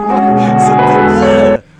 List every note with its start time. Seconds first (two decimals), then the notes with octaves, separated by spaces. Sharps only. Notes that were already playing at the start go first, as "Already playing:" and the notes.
Already playing: G#3 G#4
0.10 C#4 F#4
0.28 B2 G#4
0.45 D3 F#4
0.62 D3 G#4
0.79 G#3 B4
0.89 G#4
0.96 E2 A4
1.13 E2
1.22 C#5
1.30 F#3